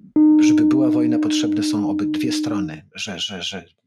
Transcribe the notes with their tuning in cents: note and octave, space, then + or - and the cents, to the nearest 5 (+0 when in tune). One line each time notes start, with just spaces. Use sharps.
D#4 -30